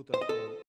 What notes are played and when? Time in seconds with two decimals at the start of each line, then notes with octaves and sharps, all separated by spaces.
0.14 C5
0.21 D#5
0.29 A4